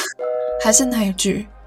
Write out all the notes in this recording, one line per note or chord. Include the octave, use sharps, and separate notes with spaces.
B4 D#5 F#5 E6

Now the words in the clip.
还是那一句，